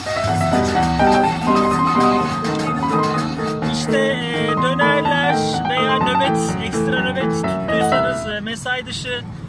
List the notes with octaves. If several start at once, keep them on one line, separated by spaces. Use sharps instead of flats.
D#5
E5
E2 F#5
E5
B2 G3 B3 D#4 F#5
E2 F#5
B2 G3 B3 D#4 G5
A5
G5
E2 A5
B2 G3 B3 D#4 C6
D#6
C6
E2 D#6
C6
D#6
B2 G3 B3 D#4 C6
D#6
C6
D#2
D#3 A3
D#2 D#6
B5
D#3 A3 D#6
C6
D#2 D#6
D#3 A3
D#2
D#3 A3
E2
D#3 A3
D#6
E2 C6
D#3 A3 B5
E2 A5
F#5
D#3 A3 G5
E2 F#5
G5
D#3 A3 D#6
C6
F#2 A5
A5
E3 A3 G5
F#2
E3 A3
F#2
E3 A3
F#2 E5
E3 A3 D#5
F#5
C2 E5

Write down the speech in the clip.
İşte e, dönerler veya nöbet, ekstra nöbet tuttuysanız e, mesai dışı